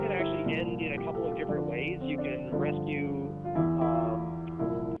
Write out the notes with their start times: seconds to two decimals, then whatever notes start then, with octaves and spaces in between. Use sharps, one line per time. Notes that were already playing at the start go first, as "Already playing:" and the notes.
Already playing: G2 D3 F3 G4 A4 A#4 C5
0.19 E4
0.46 C2 A#2 F3
0.98 G4
1.15 A4
1.24 F4
1.32 G4
1.48 F2 D3 F3 D4
2.00 C4
2.18 D4
2.52 G2 D3 F3
3.45 F4
3.55 E2 E3 E4
3.81 E4
3.93 F4
4.06 E4
4.59 C2 A#2 F3 E4